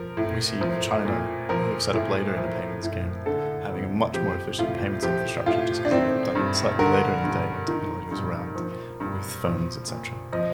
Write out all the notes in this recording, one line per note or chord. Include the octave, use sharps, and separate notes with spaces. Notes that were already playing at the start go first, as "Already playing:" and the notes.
Already playing: F3 A#4
A2
F3
A#2
F3 A#4
A2
F3
A2
D3 A4
F2
F3 G4
A2 F4
F3 G4
A2 F4
D4
D#3 C4
G2
D3 A#4
G2
D#3
G2
F3
G2
F3
A#2
F3 D#5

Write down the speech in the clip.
we see China, who have set up later in a payments game, having a much more efficient payments infrastructure just because they've done it slightly later in the day when technology was around with phones, etc.